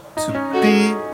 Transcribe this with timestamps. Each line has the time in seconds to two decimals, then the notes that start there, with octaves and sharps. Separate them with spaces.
0.17 D#4
0.35 C#4
0.53 F#4 A4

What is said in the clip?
to be